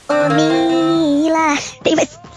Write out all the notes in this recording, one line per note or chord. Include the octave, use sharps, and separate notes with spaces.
C4
D#3
A#3
F#2 C4
C4
D#3